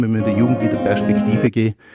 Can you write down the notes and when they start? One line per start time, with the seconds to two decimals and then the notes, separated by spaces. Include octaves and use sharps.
0.19 G#2 F3 C#4
0.33 D#4
0.47 F4
0.60 D#4
0.74 C4
0.88 G#3
1.01 G#3
1.15 C4
1.32 D#3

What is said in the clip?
Wir müssen der Jugend wieder Perspektive geben.